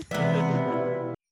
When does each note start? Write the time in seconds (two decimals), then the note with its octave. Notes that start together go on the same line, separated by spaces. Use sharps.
0.11 C3 E3 G#3 B3 D5 E5 F#5
0.66 B2 E4 D5 F5